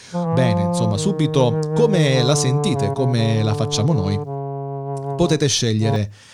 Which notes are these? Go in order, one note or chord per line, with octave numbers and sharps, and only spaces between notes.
F3
E3
F3
D#3
D3
C#3
C#3
C#3
D3
D#3
D3
C#3
C#3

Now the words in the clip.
bene, insomma, subito come la sentite, come la facciamo noi, potete scegliere.